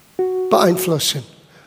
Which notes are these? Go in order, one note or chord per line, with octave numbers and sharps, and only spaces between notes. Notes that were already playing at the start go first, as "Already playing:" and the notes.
F#4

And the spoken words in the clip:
beeinflussen.